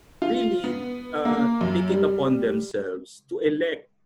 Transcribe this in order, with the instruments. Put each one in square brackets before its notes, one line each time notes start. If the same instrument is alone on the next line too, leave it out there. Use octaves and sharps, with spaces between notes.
[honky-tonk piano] F4
B3
A#3
F#2
G3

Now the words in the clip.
really uh, take it upon themselves to elect